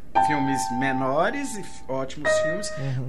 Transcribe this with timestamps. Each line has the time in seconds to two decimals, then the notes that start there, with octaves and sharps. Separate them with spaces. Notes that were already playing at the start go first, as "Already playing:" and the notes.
0.15 G5 A5
2.25 D#5 A#6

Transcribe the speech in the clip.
filmes menores e ótimos filmes, uhum.